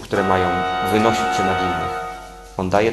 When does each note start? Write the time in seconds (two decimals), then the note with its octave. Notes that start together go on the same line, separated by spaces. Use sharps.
0.13 F#2 F3 A#4 D#5 E5 F#5